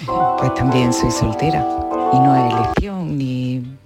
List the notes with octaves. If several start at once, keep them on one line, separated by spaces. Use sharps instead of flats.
F#3 C4 E4 C5 E5
F#5
E5
B4 D5
G3 C4 E4 A4 C5
A4 C5
C5 E5
B4 D5
G3 B3 E4
G3 B3 E4 A4 C5
F#4 A4
F#4 A4
A3 E4 G4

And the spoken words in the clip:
Pues también soy soltera. Y no es elección ni